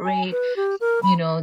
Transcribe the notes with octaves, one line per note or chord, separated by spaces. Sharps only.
G#5
B4
G4
A#4
B5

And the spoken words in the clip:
rate you know